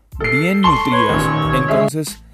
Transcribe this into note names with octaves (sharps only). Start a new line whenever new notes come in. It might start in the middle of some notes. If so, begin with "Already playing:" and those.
A4 C7
A5 C6 C#6 G7
B4 C#5
A1 A#2 D#3
G#3 E5